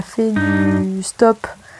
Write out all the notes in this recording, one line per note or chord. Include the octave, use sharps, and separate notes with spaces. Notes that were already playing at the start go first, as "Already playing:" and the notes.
G2 D4 D#4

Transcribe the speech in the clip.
fait du stop,